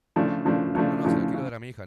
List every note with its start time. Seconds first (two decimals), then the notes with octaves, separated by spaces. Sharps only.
0.16 C#3 F3 A3 D4
0.45 C#3 F3 A3 D4
0.75 C#3 F3 A3 D4
1.05 C#3 F3 A3 D4
1.34 C#3